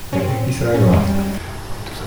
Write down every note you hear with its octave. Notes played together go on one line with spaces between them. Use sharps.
C#4
C4
C#4
G#3
G3